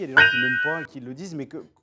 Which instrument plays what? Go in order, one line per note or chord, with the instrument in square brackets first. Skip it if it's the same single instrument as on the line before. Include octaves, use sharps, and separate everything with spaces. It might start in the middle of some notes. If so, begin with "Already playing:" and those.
[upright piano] F#6 G6 A#6 D#7 F7